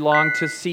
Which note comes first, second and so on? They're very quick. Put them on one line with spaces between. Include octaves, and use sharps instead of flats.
F#6 B6 C7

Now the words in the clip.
long to see